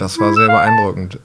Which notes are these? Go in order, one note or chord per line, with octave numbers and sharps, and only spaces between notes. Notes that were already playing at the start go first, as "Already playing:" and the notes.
E4
E6
F5
A5